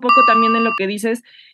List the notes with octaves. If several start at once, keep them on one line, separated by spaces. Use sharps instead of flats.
D6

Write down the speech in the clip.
poco también en lo que dices,